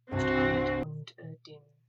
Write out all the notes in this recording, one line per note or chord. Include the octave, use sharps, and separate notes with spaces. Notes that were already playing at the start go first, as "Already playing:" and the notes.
C2 G2 C4 F#4